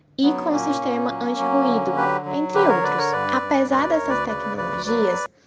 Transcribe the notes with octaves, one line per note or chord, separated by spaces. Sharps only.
F#3 B3
A#2 A#3 C#4
A#2
F#3
F#3
D3
F#3 G4 B4
F#3
D3 G4 B4
A#4 C#5
D3 B4 D5
A#4 C#5
G2 B4 D5
G2
D2 B4 D5
A#4 C#5
D2
B4 D5
C#3 B4 D5
D2 B4 D5
F#3 B4 D5